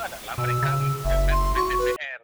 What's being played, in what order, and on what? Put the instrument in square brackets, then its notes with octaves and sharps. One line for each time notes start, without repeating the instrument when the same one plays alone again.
[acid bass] B2 [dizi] E6
[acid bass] C#3
[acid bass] F#1 [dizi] E5
[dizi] C6
[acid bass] F#4 [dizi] C#6
[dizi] B4